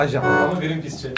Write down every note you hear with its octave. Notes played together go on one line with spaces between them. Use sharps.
G2 D3 F#3 F#4 F#5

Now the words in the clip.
ajan. Evet. Ama Greenpeace'çi.